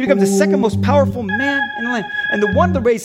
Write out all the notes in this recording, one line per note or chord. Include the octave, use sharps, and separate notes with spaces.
G3
G2
G#5
F#2